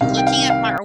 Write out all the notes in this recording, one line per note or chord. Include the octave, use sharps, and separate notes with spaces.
C2 C3 D#3 G3 F5
G5
F5
G5
F5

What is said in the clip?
looking at our